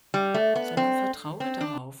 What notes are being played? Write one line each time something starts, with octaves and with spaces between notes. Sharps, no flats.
G3
A3
B3
C4
C4
D4